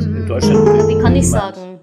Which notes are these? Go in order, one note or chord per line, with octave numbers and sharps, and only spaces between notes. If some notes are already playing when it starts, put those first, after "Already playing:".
Already playing: F#2 D#3 G#3
F#2 D#3 G#3 A#4
A4
G#4
A4
G1 F2 C3 F3